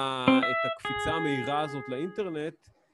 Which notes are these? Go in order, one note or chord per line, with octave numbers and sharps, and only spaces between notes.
C4
E5
G#4